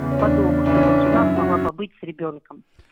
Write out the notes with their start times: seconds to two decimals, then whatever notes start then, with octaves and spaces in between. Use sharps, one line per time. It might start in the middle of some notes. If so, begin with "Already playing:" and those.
Already playing: E2 C#3 E3
0.12 C#4
0.19 E2 D4
0.66 C#3 E3 D4
0.75 C#4
0.83 D4
1.04 D4
1.12 F#2 E4
1.36 F#4